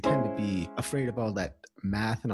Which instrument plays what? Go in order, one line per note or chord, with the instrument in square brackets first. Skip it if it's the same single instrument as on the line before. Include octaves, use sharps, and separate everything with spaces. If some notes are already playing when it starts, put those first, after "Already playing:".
[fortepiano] G#3 C#4 E4 C5 C6